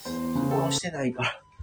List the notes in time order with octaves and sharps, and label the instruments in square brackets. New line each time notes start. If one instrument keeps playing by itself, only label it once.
[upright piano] E2 [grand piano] C5
[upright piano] C#3
[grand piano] A4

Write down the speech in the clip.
日頃してないから、